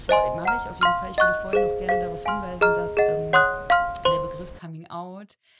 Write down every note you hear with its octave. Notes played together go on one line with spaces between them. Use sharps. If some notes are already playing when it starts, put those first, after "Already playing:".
C5 D#5 G#5 C6
F#5 A#5 F6
F5 C6 F6
D#5 F#5 C#6 F#6
G#4 C5 F5
G#4 C5 F5
F5 G#5 C6 F6
G#4 D#5 A#5 F6
G#4 D#5 F#5
C#5 F#5 C6 D#6 F#6
F5 C6 F6
C5 C6